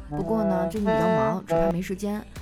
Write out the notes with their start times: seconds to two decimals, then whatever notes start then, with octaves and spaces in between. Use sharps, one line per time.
0.11 D3
0.23 E3
0.86 A3
1.50 E3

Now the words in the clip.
不过呢，最近比较忙，只怕没时间。